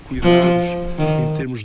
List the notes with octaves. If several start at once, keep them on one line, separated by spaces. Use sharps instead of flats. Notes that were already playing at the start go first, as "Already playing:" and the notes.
F3
D#3